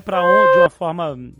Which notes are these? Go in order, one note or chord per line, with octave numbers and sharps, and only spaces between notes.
C5